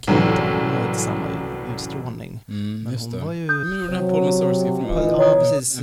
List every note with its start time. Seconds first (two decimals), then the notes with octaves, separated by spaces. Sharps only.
0.07 C2 F#2 A2 E3
3.49 D#6 G6
3.88 C3 F#3 C5
4.84 E3 F4 D#5
5.18 C#5 A#5 D#6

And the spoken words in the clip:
Keaton. Hon har ju inte samma utstrålning. Mm, Men hon det. var ju- Men gjorde den Paul Mazursky-filmen? Ja, precis.